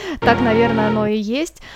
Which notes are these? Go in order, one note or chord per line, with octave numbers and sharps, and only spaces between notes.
F#2 C3 F3 G#3 B3 C#4 A#4